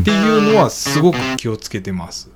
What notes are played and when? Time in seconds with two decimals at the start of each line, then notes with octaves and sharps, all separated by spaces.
0.09 E3
0.23 D#3
0.37 D3
0.49 C#3
0.87 C#3
1.14 B2
1.21 C3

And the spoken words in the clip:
っていうのはすごく気をつけてます。